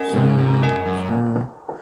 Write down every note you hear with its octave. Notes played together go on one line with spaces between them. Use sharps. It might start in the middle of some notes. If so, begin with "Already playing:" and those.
Already playing: C#4 A#4 D#5 G#5
G#2
G#2
F#2 C#4 A#4 D#5 G#5
F#2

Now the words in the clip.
So, so.